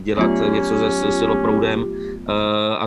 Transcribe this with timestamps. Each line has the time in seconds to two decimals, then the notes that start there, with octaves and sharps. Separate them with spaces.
0.17 F#3 A3 B3 C#4 F4 G4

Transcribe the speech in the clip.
dělat něco se siloproudem a